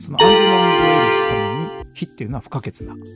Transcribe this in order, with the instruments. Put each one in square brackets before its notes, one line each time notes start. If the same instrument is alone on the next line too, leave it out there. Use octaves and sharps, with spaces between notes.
[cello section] F4 G4 [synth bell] A4 A#5 F#7